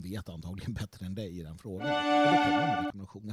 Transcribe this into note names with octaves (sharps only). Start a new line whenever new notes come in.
D4 F#5